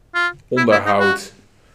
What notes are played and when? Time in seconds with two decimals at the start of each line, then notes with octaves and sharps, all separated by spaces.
0.15 F4
0.57 E4
0.72 E4
0.86 D#4
1.00 F#4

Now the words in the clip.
Onderhoud,